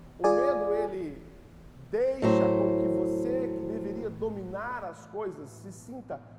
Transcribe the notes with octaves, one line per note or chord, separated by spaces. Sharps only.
F4 G#4 D5 G#5
A2 F#3 C5